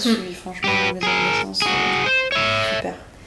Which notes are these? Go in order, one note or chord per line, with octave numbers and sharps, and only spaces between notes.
G4 B4
G#4 A#4
F#4 G#4
C5
C#5 E5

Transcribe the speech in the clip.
suivi, franchement, la maison de naissance, super.